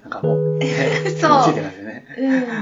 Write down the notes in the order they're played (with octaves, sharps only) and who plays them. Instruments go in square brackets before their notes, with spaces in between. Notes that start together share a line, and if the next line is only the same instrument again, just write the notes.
[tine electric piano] D#3 G#4 B4